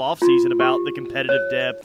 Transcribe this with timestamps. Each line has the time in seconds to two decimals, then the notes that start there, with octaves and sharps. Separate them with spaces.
0.22 F4
0.60 G4
1.29 C#5